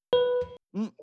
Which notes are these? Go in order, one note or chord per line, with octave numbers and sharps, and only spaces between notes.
B4